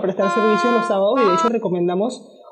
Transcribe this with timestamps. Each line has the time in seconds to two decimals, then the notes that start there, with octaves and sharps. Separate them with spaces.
0.21 F4
1.16 C#4
1.27 E4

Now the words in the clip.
prestar servicios los sábados y de hecho recomendamos